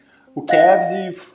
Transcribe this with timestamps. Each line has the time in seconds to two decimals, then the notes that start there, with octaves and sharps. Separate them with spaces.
0.49 D#5 F5 F#5 F#6 A#6